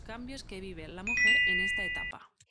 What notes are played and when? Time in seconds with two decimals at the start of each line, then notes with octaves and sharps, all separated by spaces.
1.07 D#7
1.17 B6
1.27 F7